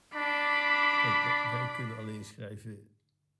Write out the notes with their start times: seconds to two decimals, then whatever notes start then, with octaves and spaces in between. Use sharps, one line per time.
0.15 D4 B5 D6